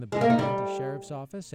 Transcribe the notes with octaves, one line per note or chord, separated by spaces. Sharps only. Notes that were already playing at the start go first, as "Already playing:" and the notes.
G#3
A#3
D#4
G3